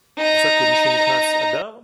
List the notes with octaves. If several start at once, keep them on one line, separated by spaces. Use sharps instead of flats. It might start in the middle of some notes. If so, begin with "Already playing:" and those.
D#4 A#5